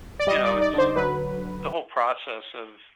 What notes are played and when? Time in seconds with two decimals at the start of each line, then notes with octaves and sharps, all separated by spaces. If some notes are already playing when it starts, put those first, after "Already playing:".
0.20 D5
0.27 G3 D#5
0.44 D5
0.50 D#4
0.61 D5
0.74 D3 C5
0.96 F#3 B4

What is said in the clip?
you know, it's the whole process of